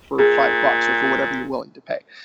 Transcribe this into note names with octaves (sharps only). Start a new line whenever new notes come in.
A#2 G#4